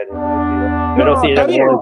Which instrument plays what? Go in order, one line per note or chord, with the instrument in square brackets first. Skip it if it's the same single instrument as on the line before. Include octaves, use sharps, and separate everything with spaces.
[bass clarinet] E2 [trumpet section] D4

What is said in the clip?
en ese sentido. Pero no, sí, era bien, como eso.